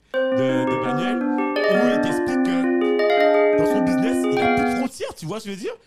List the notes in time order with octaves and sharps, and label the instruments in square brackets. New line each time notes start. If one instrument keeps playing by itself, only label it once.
[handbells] C4 C5
C4
D#4
G4
B3
B3
D4
G4
G#4 D5
D#5
B3 D5
D4
F4
C4
C4
F4
G#4
G#4 D#5
F5
D4 D#5
G#4
D4
C4
C4
F4
G#4
G5
B3 F5
B3